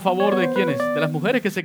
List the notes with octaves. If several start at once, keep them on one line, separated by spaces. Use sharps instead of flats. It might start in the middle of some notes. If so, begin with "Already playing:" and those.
Already playing: F3
B3
C#5
D5
B3 C#5
C5
B3 B4
C#5
B3 D5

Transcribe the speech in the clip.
favor de quienes? De las mujeres que se